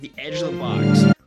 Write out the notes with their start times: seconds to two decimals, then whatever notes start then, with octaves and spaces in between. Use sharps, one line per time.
0.22 F3 C5
0.59 A2 D3 G3 F5 F6